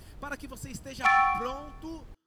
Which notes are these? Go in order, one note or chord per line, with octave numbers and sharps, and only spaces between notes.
F#5 G5 C#6 E6 A6 D7